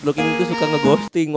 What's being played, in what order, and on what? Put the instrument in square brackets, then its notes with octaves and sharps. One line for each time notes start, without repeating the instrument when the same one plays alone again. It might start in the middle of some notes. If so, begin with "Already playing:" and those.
[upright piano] A#3 [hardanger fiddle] G#4
[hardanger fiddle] A#4
[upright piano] G#3